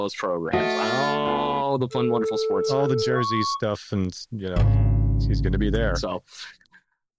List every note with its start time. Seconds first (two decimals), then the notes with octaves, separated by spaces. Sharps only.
0.53 A3 F4 F#4 D#5
1.26 D2 B3 F4
1.92 A4
3.15 C#6
4.56 G#1 C#3